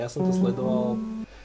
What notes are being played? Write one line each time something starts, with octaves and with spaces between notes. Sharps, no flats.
F#3
G3
A3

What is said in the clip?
Ja som to sledoval,